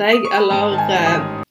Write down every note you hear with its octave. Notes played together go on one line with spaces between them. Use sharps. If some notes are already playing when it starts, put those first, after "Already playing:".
D#6
C#6
B5
G#2 A5
D#3 A5
G#5
A1
D#6
D#3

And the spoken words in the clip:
deg, eller eh,